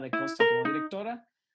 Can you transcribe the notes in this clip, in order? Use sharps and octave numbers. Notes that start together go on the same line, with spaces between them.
E4
A#4
D#4